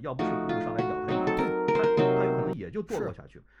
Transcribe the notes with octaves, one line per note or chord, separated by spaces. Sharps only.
F3 A3 D#4 F#4
F4
F#4
F#3 C4 D#4
A4
A#4
A#4
C5
A#4
C3 F#3 C4 D#4 C5